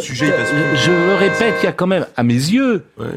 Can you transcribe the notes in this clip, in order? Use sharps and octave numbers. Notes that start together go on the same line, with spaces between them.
D#3 C5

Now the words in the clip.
Je le répète, il y a quand même, à mes yeux,